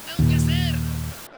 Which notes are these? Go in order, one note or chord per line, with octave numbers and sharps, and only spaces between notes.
D#2 A#2